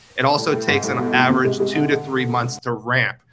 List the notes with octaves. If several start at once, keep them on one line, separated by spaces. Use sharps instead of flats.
A2
A2
G#2
A2
B2
B2
C3
G#3
G#3
D3
D3